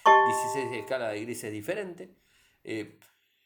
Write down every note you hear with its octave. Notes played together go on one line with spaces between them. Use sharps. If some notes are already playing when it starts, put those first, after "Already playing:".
G4 D#5 A5 C6 C#6